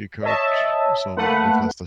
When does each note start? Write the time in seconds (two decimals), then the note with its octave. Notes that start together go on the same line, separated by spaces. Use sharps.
0.22 C#5 D#5 E5 A5
1.17 A3 A#3 B4 F#5